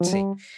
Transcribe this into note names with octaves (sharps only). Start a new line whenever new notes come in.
F3
F#3
G3